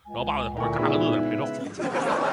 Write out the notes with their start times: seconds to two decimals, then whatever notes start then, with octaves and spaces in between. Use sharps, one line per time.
0.05 C#2 G#5
0.57 D2 A#2 E4 A#4 G5 C#6
0.77 C#3 G#3 B3 D#4 E4 B4 E5